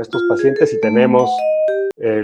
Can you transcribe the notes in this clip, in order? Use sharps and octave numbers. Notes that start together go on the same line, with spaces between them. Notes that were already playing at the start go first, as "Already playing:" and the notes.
F4
G#4
A4
A3
F#5
D#5
G4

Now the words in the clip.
estos pacientes y tenemos eh,